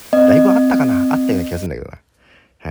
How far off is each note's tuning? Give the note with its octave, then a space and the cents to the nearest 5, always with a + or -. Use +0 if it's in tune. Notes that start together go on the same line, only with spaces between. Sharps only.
C4 -15 D#5 -25